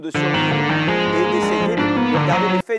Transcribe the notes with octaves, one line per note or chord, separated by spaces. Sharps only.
D3 F3
G#2 D#3
D3 A#3
A#1 D#3
F3 G#3
G#2
A#3
A#1
F3
G#2 D4
A#3 B3
A#1 D3
F3 F#3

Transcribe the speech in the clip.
de survivre, et d'essayer de regarder l'effet,